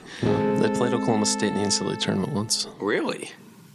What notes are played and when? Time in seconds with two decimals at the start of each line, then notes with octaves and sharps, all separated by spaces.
0.24 G#3 C4 A4